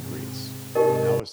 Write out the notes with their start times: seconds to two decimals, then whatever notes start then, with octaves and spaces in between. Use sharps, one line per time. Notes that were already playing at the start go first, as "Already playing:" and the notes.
Already playing: G#2 C3
0.75 G#2 C3 D#4 G4 A#4 D#5